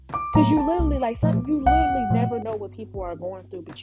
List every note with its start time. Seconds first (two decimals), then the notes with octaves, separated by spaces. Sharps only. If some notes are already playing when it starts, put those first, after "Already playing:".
0.14 D6
0.35 A2 F#3 A3 A#5
0.57 A5
0.79 C2
1.23 A#2 F3 A3
1.66 C2 F#5
2.10 A#2 F3 A3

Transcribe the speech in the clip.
Cause you literally like some you literally never know what people are going through, but